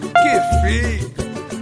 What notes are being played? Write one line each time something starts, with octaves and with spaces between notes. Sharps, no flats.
F5